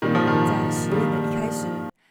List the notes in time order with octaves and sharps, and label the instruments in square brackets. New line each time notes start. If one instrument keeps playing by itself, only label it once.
[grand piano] A#2 G3 A#3 D#4 [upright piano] D#3
[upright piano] F3
D#3
[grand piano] D#3 G3 A#3 D4